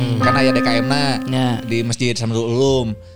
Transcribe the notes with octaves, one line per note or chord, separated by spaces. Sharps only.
C4 D#6 A6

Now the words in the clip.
Kan aya DKM-na Ya. di Masjid Samsul Ulum.